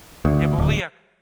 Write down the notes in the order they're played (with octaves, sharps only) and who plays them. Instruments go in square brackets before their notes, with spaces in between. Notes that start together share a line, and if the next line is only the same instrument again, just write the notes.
[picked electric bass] D2
D1